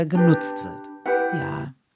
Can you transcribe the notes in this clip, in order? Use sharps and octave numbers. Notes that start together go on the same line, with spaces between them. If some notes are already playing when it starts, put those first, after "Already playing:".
D4 G4 B4
E4 G4 B4 F#5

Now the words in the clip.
äh, genutzt wird. Ja,